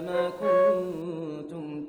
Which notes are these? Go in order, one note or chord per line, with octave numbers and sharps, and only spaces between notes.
C5
C#5